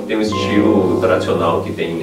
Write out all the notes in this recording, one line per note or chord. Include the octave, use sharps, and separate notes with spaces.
B1 G2 C6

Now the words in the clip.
que tem um estilo tradicional, que tem